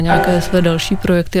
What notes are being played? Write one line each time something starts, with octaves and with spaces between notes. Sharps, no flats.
A1 F3 G3 G5 F#6